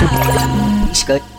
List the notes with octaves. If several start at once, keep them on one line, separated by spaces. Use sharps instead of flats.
C3
D#2
G#3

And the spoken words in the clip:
Pisca,